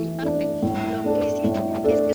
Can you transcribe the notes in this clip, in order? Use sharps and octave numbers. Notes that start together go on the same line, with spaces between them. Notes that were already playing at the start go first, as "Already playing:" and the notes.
Already playing: E3 A3
A3 D4
A2
A3 D4 A4
A2
A3 D4 A4